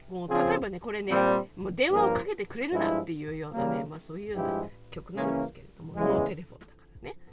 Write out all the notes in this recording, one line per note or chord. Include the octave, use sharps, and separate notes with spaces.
C#3 F3 C4 F4 G#4
A#2 G3 C4
G2 F3 A#3
G2 F3 G#3 E4
C#3 G3 A#3
G2 F3 G#3 E4 G4
C#3 E3 A#3 C#4
E2 C#3 E3 G#3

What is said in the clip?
もう、例えばね、これね、もう電話をかけてくれるなっていうようなね、まあそういうような曲なんですけれども、ノーテレフォンだからね。